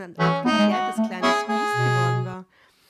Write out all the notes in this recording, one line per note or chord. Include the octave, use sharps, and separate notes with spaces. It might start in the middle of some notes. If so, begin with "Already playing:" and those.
E3 F#3 A3 C#4
B3 D#4
A3
G#3
F#4
A3
B3 C#4 E4 G#4
A3 G#4
B2